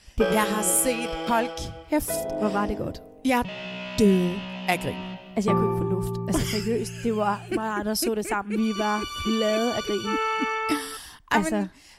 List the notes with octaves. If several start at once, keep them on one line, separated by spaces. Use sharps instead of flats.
E3 A4 C#5
F2 G#2 D#3 B4 E5
F#3 D#5
A#2 F3 G4 A5 D6
D6 F#6
A4